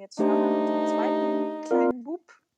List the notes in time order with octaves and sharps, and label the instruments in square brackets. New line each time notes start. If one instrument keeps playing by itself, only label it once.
[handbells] A3 D4 G4 C5 [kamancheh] D#4
[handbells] C4 F4 A#4 D5 F5